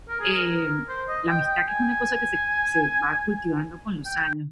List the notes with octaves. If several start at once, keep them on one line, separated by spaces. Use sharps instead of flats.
A#4
G#4
A#4
C5
D#5
G5
G5
G#5
G5